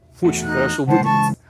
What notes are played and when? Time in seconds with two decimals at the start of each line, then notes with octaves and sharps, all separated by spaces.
0.24 E2 A3 F#4
0.42 D#4 F#6
0.88 C#3 E3 G#3 C5 F#5 A5
1.04 A5 C#6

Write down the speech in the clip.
очень хорошо выделиться.